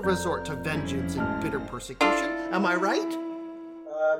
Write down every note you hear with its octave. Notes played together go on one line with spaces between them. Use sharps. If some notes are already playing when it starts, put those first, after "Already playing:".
F2 D5 A#5 G6
G2 E3 C4 C#4 E4
A1 F#2 G#3 A5 F6
D4 E4 F4 A4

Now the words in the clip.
resort to vengeance and bitter persecution. Am I right? Uh,